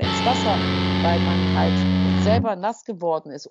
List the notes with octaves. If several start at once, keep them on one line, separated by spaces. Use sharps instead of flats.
F#2 A4